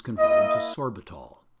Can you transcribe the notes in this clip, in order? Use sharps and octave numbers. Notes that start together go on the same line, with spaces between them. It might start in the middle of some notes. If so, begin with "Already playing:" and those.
A#3 E4 D#5